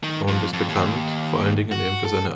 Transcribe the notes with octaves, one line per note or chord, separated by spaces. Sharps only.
D#3
F2
F2
D#2
F#4
A4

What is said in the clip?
und ist bekannt vor allen Dingen eben für seine